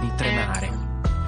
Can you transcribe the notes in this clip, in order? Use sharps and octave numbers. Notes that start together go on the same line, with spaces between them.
G#3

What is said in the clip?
di tremare.